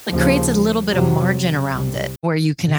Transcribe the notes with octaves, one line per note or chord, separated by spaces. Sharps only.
D#2 C#3 F3
F2 C3 F#3
C2 C3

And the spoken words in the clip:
It creates a little bit of margin around it where you can yeah.